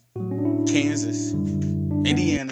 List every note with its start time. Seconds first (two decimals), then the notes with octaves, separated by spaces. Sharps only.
0.16 A2 F#3 F#4
0.31 C#4
0.38 D4
0.45 E4
1.33 F#2 D3 G3
1.91 D4
2.11 B3